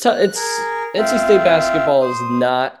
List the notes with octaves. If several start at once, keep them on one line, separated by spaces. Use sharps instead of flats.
F#6
G#4 A#4
C4 F4 E5
C5 D#6